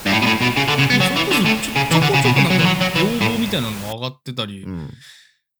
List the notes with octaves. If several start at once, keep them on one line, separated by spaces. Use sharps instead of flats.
G2
A2
B2
A2
B2
C#3
D3
C#3
B3
F#3
E3
D3
A2
C#3
E3
D3
C#3
B2
C#3
F#3
E3
F#3
F#3
E3
A2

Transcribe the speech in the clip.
もうそれこそちょちょこちょこなんか要望みたいなのが上がってたり、うん